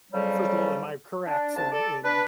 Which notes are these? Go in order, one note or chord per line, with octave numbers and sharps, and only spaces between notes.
F2 C#3 F#3 G3
D4
C2 D4 A5
A4 D5
D4 B4